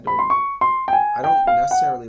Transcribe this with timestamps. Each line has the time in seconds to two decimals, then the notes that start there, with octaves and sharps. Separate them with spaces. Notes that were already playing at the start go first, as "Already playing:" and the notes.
0.07 B5
0.19 C6
0.30 C#6
0.61 C6
0.88 G5
0.93 G#5
1.24 G5
1.47 F5
1.71 F#5